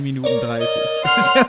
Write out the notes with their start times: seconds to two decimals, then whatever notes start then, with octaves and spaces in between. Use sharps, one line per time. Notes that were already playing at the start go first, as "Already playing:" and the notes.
0.24 A#4 C#5 D5
0.61 D#5
1.04 F#5 C6 F6